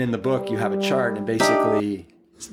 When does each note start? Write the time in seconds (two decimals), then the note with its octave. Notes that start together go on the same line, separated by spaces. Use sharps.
0.22 G3
1.40 D4 D#4 G4 E5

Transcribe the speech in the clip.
in the book, you have a chart, and basically,